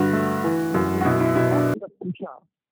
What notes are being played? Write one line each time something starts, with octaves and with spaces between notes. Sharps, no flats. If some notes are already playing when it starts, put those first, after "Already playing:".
Already playing: G2 D3 F#4
A3
E3
F#2
F#4
B2 E4
E4
B2 E4
D4